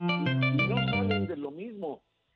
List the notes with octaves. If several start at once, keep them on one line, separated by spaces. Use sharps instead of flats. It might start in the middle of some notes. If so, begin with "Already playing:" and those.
Already playing: F3
D5
C3 C5
D5
C2 D5
F5
F5
G2 D5
F5